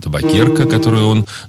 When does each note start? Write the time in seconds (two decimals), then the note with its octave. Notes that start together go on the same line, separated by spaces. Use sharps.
0.22 D#3 E4
0.68 G3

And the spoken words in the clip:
Табакерка, которую он,